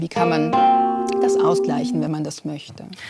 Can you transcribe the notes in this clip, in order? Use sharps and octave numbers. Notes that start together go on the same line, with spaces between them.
A#3
C4 F4 F#4
G4
B3